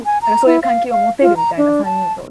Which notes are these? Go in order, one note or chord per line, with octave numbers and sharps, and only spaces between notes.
G#5
A#5
E4
F5
F5
F4
A#5
D4
A5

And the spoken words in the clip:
だからそういう関係を持てるみたいな3人と。